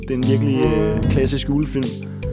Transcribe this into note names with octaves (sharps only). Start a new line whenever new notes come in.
A2
D#3
F#1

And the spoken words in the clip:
Det er en virkelig øh, klassisk julefilm.